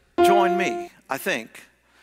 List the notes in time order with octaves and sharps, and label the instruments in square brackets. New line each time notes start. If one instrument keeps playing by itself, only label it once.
[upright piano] F4